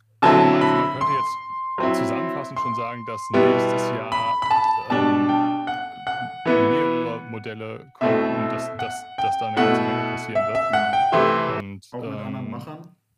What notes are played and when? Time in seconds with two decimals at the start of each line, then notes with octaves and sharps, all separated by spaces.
0.22 D3 F#3 C4 E4 A5
0.61 B5
1.01 C6
1.78 F#3 C4 E4
2.57 C6
3.34 B2 G3 B3 E4
4.12 B5
4.42 B5
4.51 A5
4.90 B2 G3 D4 A5
5.29 G5
5.67 F#5
6.07 F#5
6.46 E3 B3 E4
8.01 B2 A3 C4 E4 E5
8.79 F#5
9.18 G5
9.56 B2 A3 E4 F#5
10.35 E5
10.55 E5
10.73 F#5
10.93 G5
11.12 C3 E3 A3 C4 E4 C6